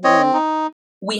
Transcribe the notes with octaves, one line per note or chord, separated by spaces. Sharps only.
C4 C#5 D#5
D#4